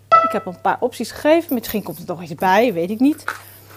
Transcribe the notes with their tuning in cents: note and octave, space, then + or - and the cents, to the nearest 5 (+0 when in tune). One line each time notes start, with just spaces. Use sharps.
E5 -5